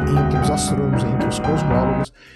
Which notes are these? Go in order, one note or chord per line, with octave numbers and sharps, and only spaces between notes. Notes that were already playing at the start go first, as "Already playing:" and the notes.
Already playing: E1 D2 C3 F#6
C3 G5
G5
G2 F#5
G2
A1
A1
B1 G5
B1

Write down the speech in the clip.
entre os astrônomos, entre os cosmólogos